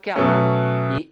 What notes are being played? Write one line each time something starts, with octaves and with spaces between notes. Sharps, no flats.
B2 F#3 A3 C#4